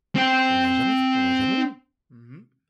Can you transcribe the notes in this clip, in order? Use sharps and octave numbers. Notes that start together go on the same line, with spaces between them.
C4 G5